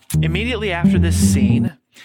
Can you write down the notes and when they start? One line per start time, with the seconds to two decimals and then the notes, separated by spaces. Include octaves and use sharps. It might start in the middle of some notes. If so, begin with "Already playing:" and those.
0.14 D#2 D#3
0.84 G3
0.95 F2 F3
1.22 G2 G3
1.38 G#3
1.49 A#2 A#3